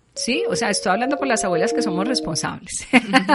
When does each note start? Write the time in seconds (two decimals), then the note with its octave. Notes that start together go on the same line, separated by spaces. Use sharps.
0.16 C#5
0.34 A#4
0.52 A#4
0.69 C#5
0.86 F5
1.03 C5
1.19 G4
1.37 F5
1.54 A#4
1.72 D#4
1.88 D#4
2.06 D#5
2.23 D#5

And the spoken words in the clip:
Sí, o sea, estoy hablando por las abuelas que somos responsables.